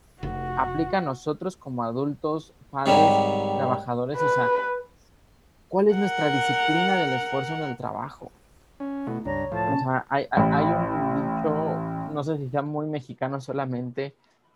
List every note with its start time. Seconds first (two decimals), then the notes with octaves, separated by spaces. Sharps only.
0.23 F1 F#4
2.86 G#2 C3 D#3 F#3 G3
4.16 B4
5.94 A#4 F#5
8.80 C#4
9.07 B2 A3 E4
9.25 C#2 G2 C#5 A#5
9.52 A2 F3 A5
9.67 A#2 C#4
10.37 A1 B5